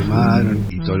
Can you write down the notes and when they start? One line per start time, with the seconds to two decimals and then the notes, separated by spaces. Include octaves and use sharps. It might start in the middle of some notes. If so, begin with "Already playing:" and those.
Already playing: G#2
0.12 D#3 G3
0.35 G#2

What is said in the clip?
quemaron y todo Ujú.